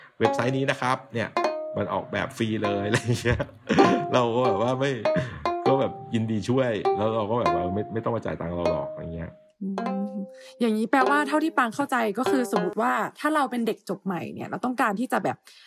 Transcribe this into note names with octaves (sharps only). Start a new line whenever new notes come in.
C#4
F4
D#4
F4
G4
F4
G4
D#4
F4
G4
G4
F4
D#4
A#3
C4
G3
G#3
G3
G#3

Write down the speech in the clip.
เว็บไซต์นี้นะครับ เนี่ยมันออกแบบฟรีเลยอะไรเงี้ยเราก็แบบว่าไม่ก็แบบยินดีช่วย แล้วเราก็แบบว่าไม่ไม่ต้องมาจ่ายตังค์เราหรอกอะไรเงี้ยอืมอย่างนี้แปลว่าเท่าที่ปางเข้าใจก็คือสมมติว่าถ้าเราเป็นเด็กจบใหม่เนี่ย เราต้องการที่จะแบบ